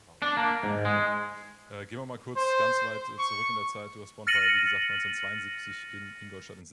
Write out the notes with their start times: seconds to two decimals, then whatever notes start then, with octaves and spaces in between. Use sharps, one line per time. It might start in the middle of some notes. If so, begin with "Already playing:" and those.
0.22 D4
0.37 A#3
0.63 G#2
0.85 G#3
2.37 C5
3.19 C#6
4.27 F6 A6 A#6 C#7 D#7 F#7